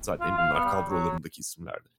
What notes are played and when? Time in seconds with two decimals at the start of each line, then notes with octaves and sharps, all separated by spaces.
0.21 F4
0.38 F5
0.53 B3
0.64 G3
0.89 F#3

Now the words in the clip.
Zaten bunlar kadrolarındaki isimlerdi.